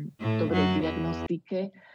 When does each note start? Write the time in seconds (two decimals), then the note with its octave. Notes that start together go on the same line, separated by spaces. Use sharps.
0.20 A2 A3
0.52 F#2 F#3
0.83 E2 E3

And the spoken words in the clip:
k dobrej diagnostike